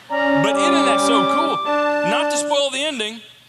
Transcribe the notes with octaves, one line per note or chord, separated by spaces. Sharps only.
C#4 D5 A#5
G3 D6
D4 A5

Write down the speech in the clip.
but isn't that so cool? Not to spoil the ending,